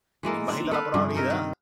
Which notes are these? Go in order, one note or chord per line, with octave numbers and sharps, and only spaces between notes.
E3 G#3 A#3 A4
C4 D4
A4 B4 F5
G2 C3 F3 G#4
D#4 A4 A#4 D#5
D#3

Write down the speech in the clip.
Bien bajita Sí. la probabilidad.